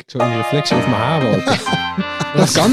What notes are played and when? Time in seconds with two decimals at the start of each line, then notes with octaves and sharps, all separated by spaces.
0.20 F4 D5 D#5 G#5
0.70 F#2 A#3 D4 D#5
1.21 C4
1.66 F2 G5 C6
1.99 D4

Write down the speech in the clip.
ik zo in die reflectie of mijn haar wel oké Dat kan